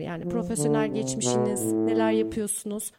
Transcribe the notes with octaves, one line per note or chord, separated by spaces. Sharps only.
F3
D3
C3
B2
A2